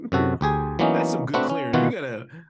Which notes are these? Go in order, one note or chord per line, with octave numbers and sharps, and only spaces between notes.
F#2 C3 F#4 A4
D2 G4 G#4 G#5
E3 F#3 A#3 B3 C#4 D#4
A3 C4 D4 F#4 B4 F#5
C#4
B2 D#3 E3 B3 F4 F#4